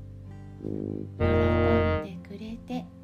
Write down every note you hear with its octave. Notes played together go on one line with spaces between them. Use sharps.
G#1
F1 A#2 D#3